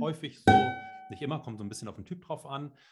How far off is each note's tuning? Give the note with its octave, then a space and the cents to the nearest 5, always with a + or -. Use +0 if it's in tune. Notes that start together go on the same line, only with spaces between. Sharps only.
F#5 +45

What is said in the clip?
häufig so, nicht immer, kommt so ein bisschen auf den Typ drauf an,